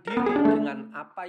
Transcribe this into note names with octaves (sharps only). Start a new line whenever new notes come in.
A#4
B3
G#4
D4
A3